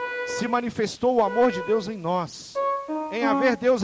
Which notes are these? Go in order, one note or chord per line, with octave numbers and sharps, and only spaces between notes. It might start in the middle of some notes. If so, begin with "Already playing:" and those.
Already playing: B4
B4
C#5
D#4
C#4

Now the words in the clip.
se manifestou o amor de Deus em nós, em haver Deus